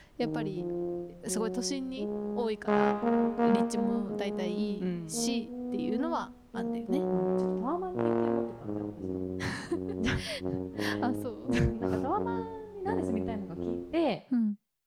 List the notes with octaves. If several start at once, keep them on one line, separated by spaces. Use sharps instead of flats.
D#3
F3
F#3
G#3
G#3
A#3
A#3
A#3
G#3
A#3
B3
A#3
F#3
A#2
G#2
F#2
F#2
F#2
G#2
A#2
F#2
F#2
F#2
F2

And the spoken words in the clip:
やっぱりすごい都心に多いから立地も大体いいし、っていうのはあんだよね。あちょっとタワマンに偏見を持ってたわじゃあ私はあそう。なんかタワマンになんで住みたいのか聞いてうん、い